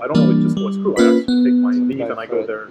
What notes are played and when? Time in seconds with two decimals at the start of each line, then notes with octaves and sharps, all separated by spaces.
0.14 E3 G3 A#3 D4
0.57 G3
0.96 A#3 C#4 F4 B4 B6
1.28 B3